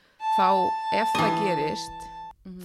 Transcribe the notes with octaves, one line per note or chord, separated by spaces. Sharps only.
A5
E3 D#5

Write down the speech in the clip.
þá ef það gerist Mhm.